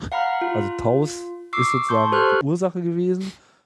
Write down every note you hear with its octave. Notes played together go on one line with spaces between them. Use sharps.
F5 F#5 A#5 B5 F6
F4
C#6 D6 E6 C7
A5 C6 C#6 G6
G4 A4 C5 C#6 F6 F#6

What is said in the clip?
Also Taus ist sozusagen die Ursache gewesen.